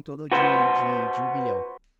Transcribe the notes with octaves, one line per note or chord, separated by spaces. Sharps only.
F#4 B4 C5